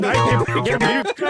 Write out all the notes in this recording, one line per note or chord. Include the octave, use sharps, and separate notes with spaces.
A#2 A#4 C#5 G#5
A#2
A#2
B2
C#3
D#3 A#4 D#5 G#5